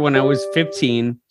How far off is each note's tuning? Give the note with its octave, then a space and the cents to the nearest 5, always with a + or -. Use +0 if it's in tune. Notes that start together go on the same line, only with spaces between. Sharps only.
G4 +5 D5 +0